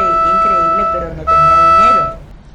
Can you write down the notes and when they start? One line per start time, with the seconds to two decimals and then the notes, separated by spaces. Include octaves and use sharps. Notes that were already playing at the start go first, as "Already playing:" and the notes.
Already playing: E5
1.28 E5